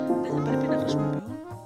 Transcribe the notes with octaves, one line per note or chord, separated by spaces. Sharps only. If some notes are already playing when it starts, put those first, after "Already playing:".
Already playing: D3 C4 D#4
F3
D3
C4
D#4
D3